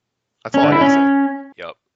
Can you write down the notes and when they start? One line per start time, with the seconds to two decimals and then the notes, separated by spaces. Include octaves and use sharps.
0.54 C#4
0.63 D3
0.72 E4
0.81 C#4